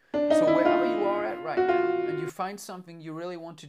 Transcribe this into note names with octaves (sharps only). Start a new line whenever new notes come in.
D4
D#4
E4
F4
F#4
F4